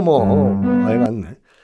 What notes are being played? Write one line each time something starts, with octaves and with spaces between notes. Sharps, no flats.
G2
B3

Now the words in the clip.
뭐, 뭐 아이갔네.